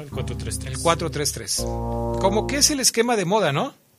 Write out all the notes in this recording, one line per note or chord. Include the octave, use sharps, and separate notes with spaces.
D2 G#2 C3
A#1 A#2 C5